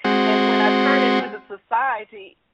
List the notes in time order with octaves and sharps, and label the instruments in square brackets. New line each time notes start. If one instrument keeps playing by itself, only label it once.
[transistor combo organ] G#3 C4 F#4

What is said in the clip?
and when i turn into the society